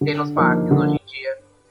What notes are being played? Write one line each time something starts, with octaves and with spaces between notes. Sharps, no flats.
D3
F3 A#3 D#4
D3